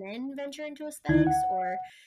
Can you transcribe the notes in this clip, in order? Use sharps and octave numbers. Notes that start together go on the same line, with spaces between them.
D2 D3 D#3 D#4 E4 G#6
F#5